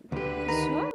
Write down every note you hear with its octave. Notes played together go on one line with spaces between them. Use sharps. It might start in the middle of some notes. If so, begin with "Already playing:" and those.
D2 D3 G4 B4
D#3 A#5 B5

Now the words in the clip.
Wieso?